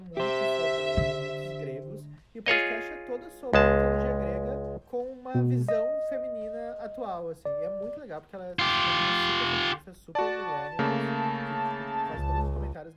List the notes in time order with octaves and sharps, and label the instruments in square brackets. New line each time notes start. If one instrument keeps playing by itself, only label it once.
[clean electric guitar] G4 C5 [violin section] E5
[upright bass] D3
[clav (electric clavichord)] F4 G#4 C#5 D#5
C#2 G#3 A5
[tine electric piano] B2
D#5
D5
[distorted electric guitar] F4 G4
[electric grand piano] F#4 D5 [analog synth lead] A5
[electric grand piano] C#3 A3 A#3
[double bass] C#2